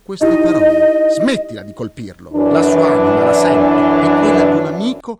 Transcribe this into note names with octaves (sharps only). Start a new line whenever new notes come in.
D#4 E4 G4 D#5
F#2 E3 D4